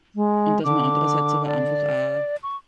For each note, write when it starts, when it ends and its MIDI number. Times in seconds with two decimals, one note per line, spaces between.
0.15 0.59 56
0.64 1.89 50
0.64 1.43 86
1.47 2.36 74
2.43 2.56 85